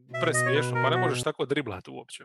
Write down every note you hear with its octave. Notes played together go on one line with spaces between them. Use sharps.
B2 E5
D#5
C#5
B4
A#4
F#4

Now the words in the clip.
presmiješno, pa ne možeš tako driblat uopće.